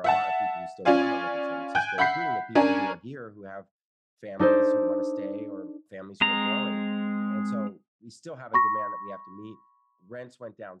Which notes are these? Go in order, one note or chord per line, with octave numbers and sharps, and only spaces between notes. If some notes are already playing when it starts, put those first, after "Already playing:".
E5 F#5 A5
C#4 F4 D5 F5 G#5
G5 G#5 F#6 G6
E5 F#5 B5 G6 B6 C7
C#4 D4 A#4 G#5
D4 D#4 A4 C5
G#3 C4 A#5
B5 C#6 A#6